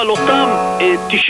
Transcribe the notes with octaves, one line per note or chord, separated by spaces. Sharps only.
F#3 A3 B3 C#4